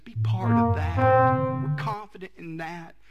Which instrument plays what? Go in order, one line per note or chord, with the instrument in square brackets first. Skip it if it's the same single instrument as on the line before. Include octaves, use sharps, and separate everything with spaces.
[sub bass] A2
[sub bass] A2 [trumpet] A#3
[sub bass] G2
F2
G2
[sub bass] A2 [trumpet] C4
[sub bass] A#2
C3
D3
D3